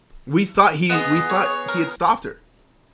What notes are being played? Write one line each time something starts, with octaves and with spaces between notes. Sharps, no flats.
B3 F4 G#4 D#5
C#5
A#4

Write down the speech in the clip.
we thought he we thought he had stopped her.